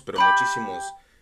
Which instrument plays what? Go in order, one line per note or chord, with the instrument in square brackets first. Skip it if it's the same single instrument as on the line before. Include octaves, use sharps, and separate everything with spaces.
[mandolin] G4 B5 F#6